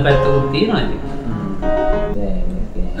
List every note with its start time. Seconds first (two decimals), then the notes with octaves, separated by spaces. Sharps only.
0.10 F#3 G#4 C5
0.41 C#3
0.70 F#3
1.02 C#3
1.31 E3
1.62 C#3 D#4 F#4
1.77 D#4 F#4
1.93 E3 G#3